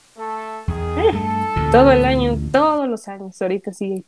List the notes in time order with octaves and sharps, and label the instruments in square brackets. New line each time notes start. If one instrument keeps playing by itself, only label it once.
[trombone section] A3 A4
[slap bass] E2 [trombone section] D#3 G#4
[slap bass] G2 A3 [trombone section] A4
[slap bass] A1 D2 A#2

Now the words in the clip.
Eh, todo el año, todos los años, ahorita sí.